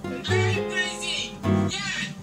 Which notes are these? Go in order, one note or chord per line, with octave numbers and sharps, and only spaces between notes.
C4 F4
G#2 F#4 A4
G#3 F4 G#4 C5
G2 D#3 A#3 C4 E4 F#4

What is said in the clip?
I'm crazy. Yeah.